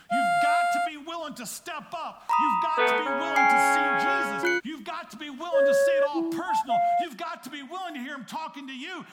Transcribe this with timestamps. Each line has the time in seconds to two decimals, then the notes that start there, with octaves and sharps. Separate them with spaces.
0.11 F5
2.29 A#5 B5 D#6
2.78 A3 B3
3.06 C#3 C#4
3.36 G5 G#5 C7
4.43 F4 F#6 C#7
5.53 C#5
6.14 E4
6.47 A5
6.69 F5